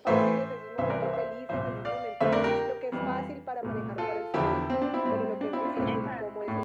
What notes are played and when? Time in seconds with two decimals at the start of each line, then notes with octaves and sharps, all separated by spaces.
0.07 A2 E3 A3 C5 E5
0.78 C2 C3 E3 C5 E5
0.90 A#4 D5
1.02 C5 E5
1.13 C5 E5
1.49 C2 A#2 F3 C5 E5
1.85 D5 F5
2.20 F2 D3 A3 C5 E5
2.32 A#4 D5
2.44 G4 A#4
2.92 F2 E3 G3
3.63 C2 A#2 A3
3.98 F4 A4
4.34 E2 D3 F3 E4 G4
4.70 C4
4.82 D4
4.93 C4 E4
5.05 A2 G3 C4
5.41 D4
5.53 C4 E4
5.65 D4 F4
5.77 C2 A#2 A3 C4 E4
6.48 A2